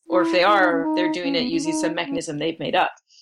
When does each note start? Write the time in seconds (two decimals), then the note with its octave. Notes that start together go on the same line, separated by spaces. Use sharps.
0.08 E4
0.47 E4
0.59 D#4
0.71 C#4
0.83 D#4
1.24 C#4
1.37 B3
1.50 C#4
1.64 D#4
2.02 C#4